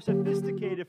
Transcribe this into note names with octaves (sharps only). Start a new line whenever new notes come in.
D3 F#3 A#3 G4
G4
G4
F#4